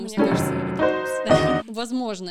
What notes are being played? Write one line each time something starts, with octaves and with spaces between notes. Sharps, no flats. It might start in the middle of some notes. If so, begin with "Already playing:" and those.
G3 C#4 A4
F1 F#2 D#3
D#4 F#4 C5
E2 D3 D#3 F#4 D#5